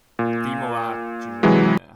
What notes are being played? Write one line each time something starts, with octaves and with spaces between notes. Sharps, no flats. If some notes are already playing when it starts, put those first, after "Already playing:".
A#2
C3 E3 F#3 G#3